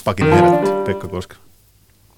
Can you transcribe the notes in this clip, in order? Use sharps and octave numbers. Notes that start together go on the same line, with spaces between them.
D#3
F3
F3
D4
G3